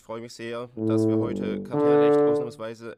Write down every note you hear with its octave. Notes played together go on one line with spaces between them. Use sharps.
A2
G1
D3